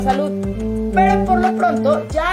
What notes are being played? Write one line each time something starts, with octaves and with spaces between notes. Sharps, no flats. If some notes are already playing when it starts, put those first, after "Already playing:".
Already playing: G3
A3
G3
A3
A3